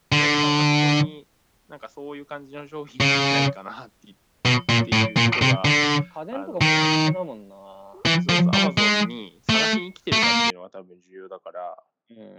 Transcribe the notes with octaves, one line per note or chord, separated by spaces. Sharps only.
D3
C#3
B2
A#2
A2
A#2
C3
D3
D#3
E3
F3
G3
G#3
A3
A3
A#3